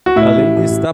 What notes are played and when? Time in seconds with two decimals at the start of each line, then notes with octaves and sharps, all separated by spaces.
0.06 F#4
0.16 A2 E4
0.36 A1
0.56 A1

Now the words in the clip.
além de estar